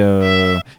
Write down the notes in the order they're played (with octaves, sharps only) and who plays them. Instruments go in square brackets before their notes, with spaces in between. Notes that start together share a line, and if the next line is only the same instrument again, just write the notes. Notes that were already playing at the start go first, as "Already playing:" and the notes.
[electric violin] E5